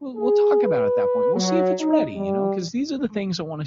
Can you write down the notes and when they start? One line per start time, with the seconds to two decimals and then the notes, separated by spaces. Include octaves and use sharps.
0.16 G#4
0.63 B4
1.36 F#3
1.80 D#4
2.15 G3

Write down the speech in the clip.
We'll, we'll talk about it at that point. We'll see if it's ready, you know, because these are the things I want to